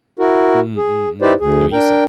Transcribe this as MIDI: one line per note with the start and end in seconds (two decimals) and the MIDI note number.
0.19 0.60 64
0.19 0.60 66
0.19 0.60 70
0.77 1.09 68
1.22 1.33 63
1.22 1.33 64
1.22 1.33 67
1.22 1.33 71
1.22 1.33 72
1.22 1.33 74
1.40 1.65 38
1.40 1.65 68
1.73 2.04 62
1.73 2.04 70
1.73 2.04 79